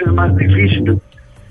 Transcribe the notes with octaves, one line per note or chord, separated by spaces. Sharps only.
F2
F#2
F#2
G2
G2